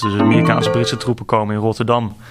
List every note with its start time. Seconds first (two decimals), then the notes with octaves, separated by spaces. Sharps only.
0.02 C6
0.19 B3 D4 E4
0.31 E3 D7
0.45 C#6
0.62 A4 C5